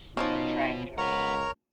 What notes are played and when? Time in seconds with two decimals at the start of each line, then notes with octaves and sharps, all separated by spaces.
0.17 F3 F#3 B3 C#4 D#4 F#4
0.98 C#2 A#4 B4 C#5 F#5 A#5